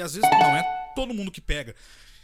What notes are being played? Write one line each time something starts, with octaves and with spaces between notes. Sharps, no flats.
F#5
A5
F#5